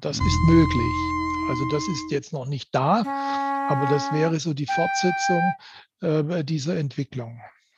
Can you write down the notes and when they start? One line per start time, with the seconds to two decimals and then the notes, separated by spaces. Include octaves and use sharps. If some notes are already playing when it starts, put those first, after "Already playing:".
0.21 E1 D#4 C6
3.03 C#4
4.68 G5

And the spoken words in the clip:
Das mhm. ist möglich. Also das ist jetzt noch nicht da, aber das wäre so die Fortsetzung äh, dieser Entwicklung.